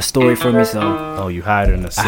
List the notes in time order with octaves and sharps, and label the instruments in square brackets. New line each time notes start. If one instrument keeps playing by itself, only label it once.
[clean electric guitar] B2 [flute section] E4
[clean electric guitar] E3
[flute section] A4 C5 E5
[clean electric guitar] D#3 [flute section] E4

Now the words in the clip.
story for me, so Oh, you hired an assistant.